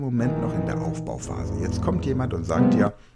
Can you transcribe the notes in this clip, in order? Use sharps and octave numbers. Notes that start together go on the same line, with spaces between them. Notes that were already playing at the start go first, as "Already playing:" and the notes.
A#1 D#3 E3
G#1 E2
C3 F3 G3 G#3 A#3 B3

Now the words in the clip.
Moment noch in der Aufbauphase. Jetzt kommt jemand und sagt dir,